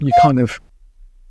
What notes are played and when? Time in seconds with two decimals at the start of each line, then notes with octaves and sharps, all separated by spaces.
0.12 F5